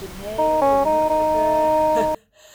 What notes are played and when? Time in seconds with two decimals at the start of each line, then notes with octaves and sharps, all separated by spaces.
0.38 D#4
0.62 C#4
0.85 D#4
1.10 D#4